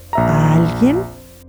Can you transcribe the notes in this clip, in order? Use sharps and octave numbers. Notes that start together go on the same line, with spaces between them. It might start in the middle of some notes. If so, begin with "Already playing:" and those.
A#1 E5 A#5